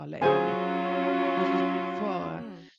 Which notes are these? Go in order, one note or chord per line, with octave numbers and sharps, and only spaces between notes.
F#3 C#4 F4 G#4 C5 G#5